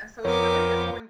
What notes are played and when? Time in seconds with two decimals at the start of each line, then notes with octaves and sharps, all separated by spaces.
0.25 F2 F3 B3 A#4 C#5 G5 D6